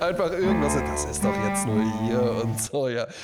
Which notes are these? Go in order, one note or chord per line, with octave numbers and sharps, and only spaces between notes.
D2
G3
A2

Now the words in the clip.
Einfach irgendwas, das ist doch jetzt nur hier und so, ja.